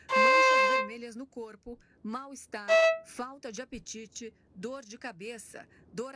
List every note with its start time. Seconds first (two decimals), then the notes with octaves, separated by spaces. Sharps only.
0.11 C5
2.69 E5